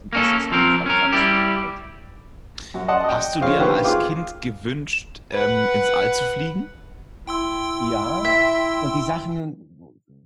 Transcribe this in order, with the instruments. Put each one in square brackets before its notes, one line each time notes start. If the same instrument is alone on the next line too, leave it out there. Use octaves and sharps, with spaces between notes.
[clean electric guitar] A#3 C#4 A4
F3 C4 A#4
C#4 A#4
G3 E4 G4
[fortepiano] F#2 F#4
D5 D#5 F#5 A5 C6 D#6
D#5 G5
F3 F4 G#4 C#5 F5
D3 D#3 G4 B4 C5 C#6
F4 G#4 F5 D6
[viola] B4 F#5
[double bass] E4 [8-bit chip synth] G5 C6 E6
[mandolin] E5